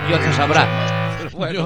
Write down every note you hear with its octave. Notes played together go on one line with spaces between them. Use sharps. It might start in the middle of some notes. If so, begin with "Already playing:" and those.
Already playing: G2 D3
A5
A2 E3 G5
D5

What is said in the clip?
Y otros habrá. más. Pero Yo bueno.